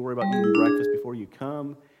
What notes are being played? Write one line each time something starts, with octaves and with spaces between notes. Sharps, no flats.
G3
G#4
E4
D4
G#4